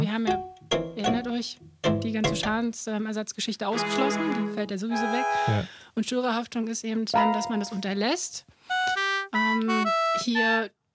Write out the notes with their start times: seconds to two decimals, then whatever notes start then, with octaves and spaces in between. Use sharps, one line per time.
0.27 F#4 G5
0.72 E3 C4 D#4 A#4 C#5
1.04 B1 C#5 F#5
1.84 G#2 E3 E4 C5 D5
2.24 C#3 E3 C#5 B5 C6
2.43 D5 G5
3.73 E3 G#3 G#4
4.92 G#4 B4 E5 G5 G#5
7.14 F5 A#5 B5
8.70 F#5
8.96 G4
9.35 B5
9.69 F#4
9.85 E5
10.35 A5